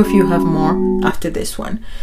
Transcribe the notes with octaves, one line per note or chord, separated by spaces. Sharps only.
G3 C#4 F#4 B5
G3 B3 F#4 A5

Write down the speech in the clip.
if you have more after this one,